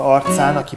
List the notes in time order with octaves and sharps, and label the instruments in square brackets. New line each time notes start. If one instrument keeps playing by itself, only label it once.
[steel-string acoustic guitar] C#3 F#3 D#4 [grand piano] C#5 C#6
[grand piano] F#5